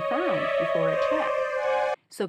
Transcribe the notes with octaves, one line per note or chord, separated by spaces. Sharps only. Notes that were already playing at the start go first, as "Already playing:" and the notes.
Already playing: C#5 D#5
D5 E5
C#5 D#5
C5 D5
C5 D5
F#5 G#5